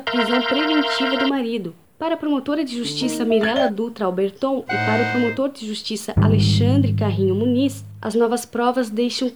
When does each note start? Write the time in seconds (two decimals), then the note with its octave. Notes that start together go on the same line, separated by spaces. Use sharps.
0.07 A#4 E5 F5 A#5 C6 G6
2.84 D3
3.00 A#3 D#4
3.30 E5
3.41 G#6 A6
3.56 D5 E5 G5 G7
4.69 A2 D#4 C5 F#5
6.17 G#2 D#3 G3